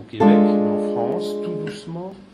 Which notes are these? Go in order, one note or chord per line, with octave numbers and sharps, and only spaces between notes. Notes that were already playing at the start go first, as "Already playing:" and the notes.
G#3 D4 F4 A4